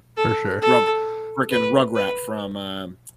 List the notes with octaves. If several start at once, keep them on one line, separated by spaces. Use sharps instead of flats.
A4
A4
B4
B4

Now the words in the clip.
for sure. Rug, freaking Rugrat from um,